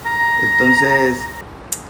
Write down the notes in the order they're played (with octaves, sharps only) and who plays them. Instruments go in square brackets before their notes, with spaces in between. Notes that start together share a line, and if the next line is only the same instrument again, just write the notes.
[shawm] A#5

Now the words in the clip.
Entonces,